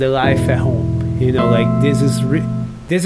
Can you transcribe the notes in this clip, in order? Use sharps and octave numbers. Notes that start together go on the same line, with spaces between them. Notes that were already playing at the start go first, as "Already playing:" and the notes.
E2 G#2 B2 E3 G#3 E4
B2 F3 A3 E5 C6 E6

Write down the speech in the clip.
the life at home. You know, like this is re- this